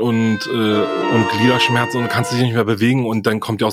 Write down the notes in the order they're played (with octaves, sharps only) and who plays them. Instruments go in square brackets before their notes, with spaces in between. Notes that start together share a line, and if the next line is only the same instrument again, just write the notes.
[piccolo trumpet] C5
[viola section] D4 F4 A#4 [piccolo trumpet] E5
[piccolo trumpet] A#5
[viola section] B4 F5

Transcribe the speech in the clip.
und äh, und Gliederschmerzen und kannst dich nicht mehr bewegen und dann kommt ja auch